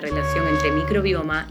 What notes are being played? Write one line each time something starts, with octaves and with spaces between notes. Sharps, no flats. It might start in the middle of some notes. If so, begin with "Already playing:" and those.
D2 C#5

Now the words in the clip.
relación entre microbioma